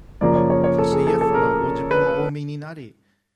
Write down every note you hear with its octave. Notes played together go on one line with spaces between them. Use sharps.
F#2 C#3 F3 A#3 D5
C#5
C#5
C#5
A4
G#4
A4
A4
A#4
B4